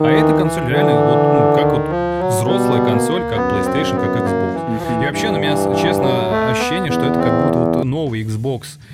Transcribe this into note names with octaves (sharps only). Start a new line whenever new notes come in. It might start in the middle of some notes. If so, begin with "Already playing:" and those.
Already playing: D#3
E3
E3
D3 E3
D#3
F3
F#3
B2 G3
A#3
F#2 B3
C4
B3
A#3
E3
F3
E3
G2 E3
E3
E3
F#3
A3
B3
E2 B3
C4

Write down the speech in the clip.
А эта консоль реально вот, ну, как вот взрослая консоль, как PlayStation, как Xbox. Мгм. И вообще на меня, честно, ощущение, что это как будто вот новый Xbox,